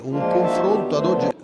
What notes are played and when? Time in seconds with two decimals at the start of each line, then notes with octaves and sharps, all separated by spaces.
0.11 F3 G#3 A#3 D4 F4
0.43 A#3 D#4 F#4 C5 E5 A5
0.63 D#3 B3 D4 G4
0.78 D#2
0.93 D3 E3 A3 D4 C5
1.10 D3 D#3 F3 F#3 B3 D4